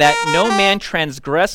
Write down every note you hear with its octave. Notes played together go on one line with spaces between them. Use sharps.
A#4
A#4
F4
G4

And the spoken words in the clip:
that no man transgress